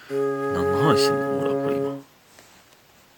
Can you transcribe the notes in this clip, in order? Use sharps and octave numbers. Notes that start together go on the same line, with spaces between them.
C#3 G#4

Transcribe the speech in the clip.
何の話してんの俺はこれ今。